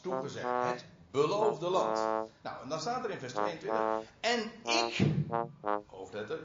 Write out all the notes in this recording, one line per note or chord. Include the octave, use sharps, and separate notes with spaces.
C3
B2
A#2
A2
G#2
A2
A#2
A#2
G#2